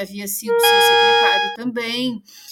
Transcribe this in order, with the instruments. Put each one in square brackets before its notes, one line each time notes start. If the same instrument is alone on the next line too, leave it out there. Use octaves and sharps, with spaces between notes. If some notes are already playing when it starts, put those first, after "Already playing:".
[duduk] A#4
[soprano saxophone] G#5